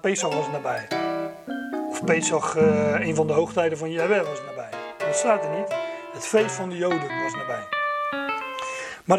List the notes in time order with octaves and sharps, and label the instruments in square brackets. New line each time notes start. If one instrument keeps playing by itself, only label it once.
[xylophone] C5 F#5 A#5
[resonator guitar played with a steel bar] C#4 A4 [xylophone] A5
[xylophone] G#6
[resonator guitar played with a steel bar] E3 G3 E4 [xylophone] D#5 F#5
[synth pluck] B3 C#4 F5 G6
D#4 F#4 D#5 F#5 G#5
B2 F3 G3 A#3
D#4 A5
[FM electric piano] G#1 B4 [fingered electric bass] G3 [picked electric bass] A3
[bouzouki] G4 G#4 A#4
C#5 D5
A#3 D#4 F4 G#4
G3 A3 A#3 F#4
E4 F4
C3 F#3
[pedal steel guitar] F#4
E4
D#5
D5
C#4
A4
C5